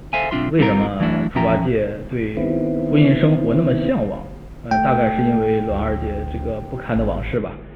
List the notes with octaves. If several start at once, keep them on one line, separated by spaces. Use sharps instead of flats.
A4 C5 E5 F5 G#5
B1 C4 D4 F4 E5 C6
G3 C4 F4 A#4
E3 F#3 A3 D4 E4
E2 F3 C#4 E5 G5 A#5
D#3 B3 C4 E4
A3 G5
D2
A1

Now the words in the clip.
为什么猪八戒对婚姻生活那么向往。呃，大概是因为栾二姐这个不堪的往事吧。